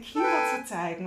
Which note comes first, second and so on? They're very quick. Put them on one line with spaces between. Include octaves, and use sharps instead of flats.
A4 G5 B4 G#5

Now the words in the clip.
Kinder zu zeigen